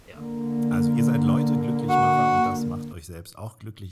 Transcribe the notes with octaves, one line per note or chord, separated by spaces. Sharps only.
D3 A#3
F#4